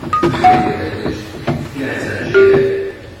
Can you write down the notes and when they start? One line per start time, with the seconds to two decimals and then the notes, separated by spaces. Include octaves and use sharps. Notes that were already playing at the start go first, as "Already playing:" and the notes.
0.13 D#6
0.44 F#5
2.34 G4